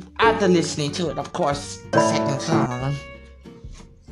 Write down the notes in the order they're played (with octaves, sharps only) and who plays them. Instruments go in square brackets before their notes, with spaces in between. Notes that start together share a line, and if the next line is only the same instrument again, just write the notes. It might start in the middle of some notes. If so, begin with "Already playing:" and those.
[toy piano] D4 A4
[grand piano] A2 A3 [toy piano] C#5 D5 B5
[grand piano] D1 A2